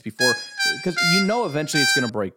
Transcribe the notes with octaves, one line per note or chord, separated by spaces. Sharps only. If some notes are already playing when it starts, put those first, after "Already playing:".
G#5
G5
F5
G5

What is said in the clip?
before, because you know eventually it's going to break